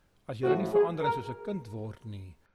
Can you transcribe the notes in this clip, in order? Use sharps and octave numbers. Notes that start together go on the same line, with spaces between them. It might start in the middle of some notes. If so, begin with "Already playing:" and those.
A1 A2 F3 F#4
G#4
A#4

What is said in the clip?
as jy nie verander en soos 'n kind word nie,